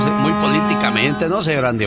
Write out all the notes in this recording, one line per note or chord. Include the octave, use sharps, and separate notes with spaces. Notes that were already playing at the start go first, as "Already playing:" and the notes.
Already playing: G#3